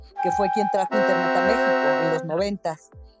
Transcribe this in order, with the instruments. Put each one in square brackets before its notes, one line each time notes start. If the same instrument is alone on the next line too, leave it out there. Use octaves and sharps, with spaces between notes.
[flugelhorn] G5 [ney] G#5
[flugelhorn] C4 [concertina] F#4 E5 A#5 [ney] C5